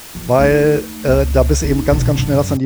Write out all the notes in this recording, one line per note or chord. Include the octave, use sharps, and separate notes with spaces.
E3
A3 D#4
C#2
D#4
C3 D4
F#2